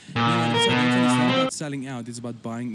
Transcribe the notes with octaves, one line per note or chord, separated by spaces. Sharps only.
A#2
A#4
B2
C4